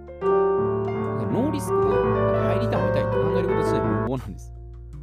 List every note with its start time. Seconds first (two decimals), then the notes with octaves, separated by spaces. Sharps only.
0.21 F#3 G4
0.58 A2
0.95 A2
1.30 F#3
1.66 F#3 G4
1.91 B4
2.03 A2
2.15 D5
2.34 E5
2.39 A2 D5
2.75 F#3 C5
3.12 G3 B4
3.30 B4
3.48 A2 A4
3.66 E4
3.84 A2 E4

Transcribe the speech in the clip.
からノーリスクで、なんか入りたんを痛いって考えること自体無謀なんです。